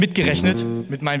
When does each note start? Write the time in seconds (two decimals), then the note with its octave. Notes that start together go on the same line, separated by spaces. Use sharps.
0.23 F2
0.33 F2
0.44 G2
0.54 A#2